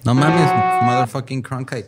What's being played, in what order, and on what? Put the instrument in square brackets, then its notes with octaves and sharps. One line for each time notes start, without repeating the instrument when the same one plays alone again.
[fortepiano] F3 [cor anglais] F#4
[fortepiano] F3
F#3